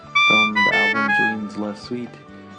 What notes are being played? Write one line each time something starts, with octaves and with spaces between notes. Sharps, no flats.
D6
B5
A4
C#4
G#5